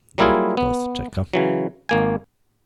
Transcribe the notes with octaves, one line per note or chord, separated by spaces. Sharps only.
F#3 G3 A#3 E4 F4 G#4
B3
C#3 E3 F#3
G#1 A#3 G#5